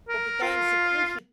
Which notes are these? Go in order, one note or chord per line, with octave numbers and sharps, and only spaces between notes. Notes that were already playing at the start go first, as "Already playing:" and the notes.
A#4
F4